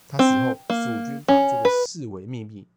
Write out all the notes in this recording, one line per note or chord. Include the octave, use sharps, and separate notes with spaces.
C4
A#3
C#4
B4